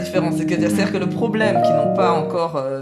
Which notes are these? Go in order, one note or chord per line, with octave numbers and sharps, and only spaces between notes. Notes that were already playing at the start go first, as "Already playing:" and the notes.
Already playing: F2 D#5
D#3 F#3
G#2
D#3 F#3
A#2 D5
F5
D#5
D5
F#3
A#4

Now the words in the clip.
différence. Que, c'est-à-dire mm. que le problème qu'ils n'ont pas encore